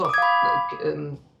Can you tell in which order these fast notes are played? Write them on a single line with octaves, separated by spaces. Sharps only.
D6 D#6 G#6 F5 B5